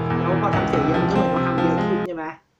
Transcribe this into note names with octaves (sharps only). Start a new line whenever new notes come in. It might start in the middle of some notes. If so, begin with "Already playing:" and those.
Already playing: E1 E3
E2
E3
C#2
C3
F3
C4
C3
F3
G#3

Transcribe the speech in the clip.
แล้วพอทำเสียเยอะมันก็เหมือนต้องทำเยอะขึ้นใช่ไหม